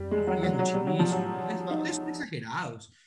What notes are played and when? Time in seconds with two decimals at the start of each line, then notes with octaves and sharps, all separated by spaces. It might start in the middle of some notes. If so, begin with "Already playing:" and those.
Already playing: G3
0.11 G#3
0.27 F#3
0.43 F#3
0.59 F#3
0.74 G3
0.87 F#3
0.99 F3
1.12 F#3
1.71 D#4